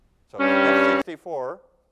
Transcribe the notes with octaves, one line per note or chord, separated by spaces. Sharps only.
G2 G3 C#4